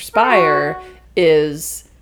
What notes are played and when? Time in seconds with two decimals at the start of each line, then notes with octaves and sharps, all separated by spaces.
0.14 A#4
0.22 A4
0.29 F#4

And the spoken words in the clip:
Spier is